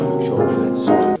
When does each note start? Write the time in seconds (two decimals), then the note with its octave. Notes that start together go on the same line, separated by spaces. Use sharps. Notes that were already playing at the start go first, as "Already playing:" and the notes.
Already playing: C3 D#3 F#3 A#3 C#4
0.36 A#2 G#3 C4 F4
0.87 G#3 D#4 F#4